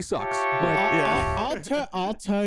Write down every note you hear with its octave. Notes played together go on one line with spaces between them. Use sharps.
F4 G4 C#5 E5 A5 C#6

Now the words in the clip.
sucks, but I, I, I'll tell I'll tell